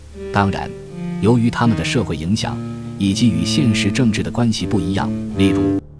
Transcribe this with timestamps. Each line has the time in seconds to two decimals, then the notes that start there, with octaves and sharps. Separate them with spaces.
0.15 G3
0.89 F3
1.64 D#3
2.37 A#2
3.11 A2
4.59 G2
4.96 A2
5.33 G2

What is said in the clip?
当然，由于他们的社会影响以及与现实政治的关系不一样，例如